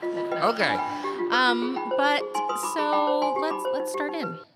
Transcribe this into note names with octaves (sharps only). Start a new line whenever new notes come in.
F4 D#5
F4 D#5
B4 D#5 G5
B4
D4 B5
G#5
B4 G5 B5
D4
G4
F4
B4
F4
G#4
D#4 G5 B5
C5
D#4
G#4
D#4 G#5 C6
B4 C6 D#6
D#4 B5 D6
G#4 B5 D6
D#4 G5 B5
C5
D#4 G#5 C6
G4
D#4 B5 D6
C5
D#4
G4
D#4
B4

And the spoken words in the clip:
No. No. Okay. Um, but so let's let's start in.